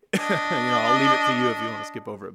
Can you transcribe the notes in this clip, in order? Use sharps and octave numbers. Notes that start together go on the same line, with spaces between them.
D4 D#5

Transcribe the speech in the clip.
you know, I'll leave it to you if you want to skip over it.